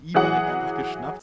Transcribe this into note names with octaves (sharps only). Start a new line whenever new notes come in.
E3 F#3 G#4 F#5